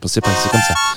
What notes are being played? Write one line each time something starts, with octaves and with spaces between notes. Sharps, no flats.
D#4 F#4 C5
F5 G5 A5
A5 C#6 F6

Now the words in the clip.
C'est pas, c'est comme ça.